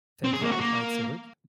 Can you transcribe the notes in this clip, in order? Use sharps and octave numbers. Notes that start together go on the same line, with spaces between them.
C4
G#4
A#3
F#4
A#3